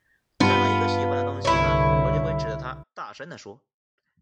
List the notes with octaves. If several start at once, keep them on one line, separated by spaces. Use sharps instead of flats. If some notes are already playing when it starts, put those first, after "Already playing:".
G2 B3 F4
C2 D3 E4 C#5